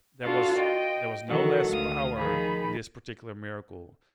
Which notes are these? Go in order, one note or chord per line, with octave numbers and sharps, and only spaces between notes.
D4 F4 F#4 A4 F5
D#5 G5
D#3 E3 F#3 A4 F#5
D2 D3 F5 D#6
D#3 F3 D#4 G#4 B5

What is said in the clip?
there was there was no less power in this particular miracle.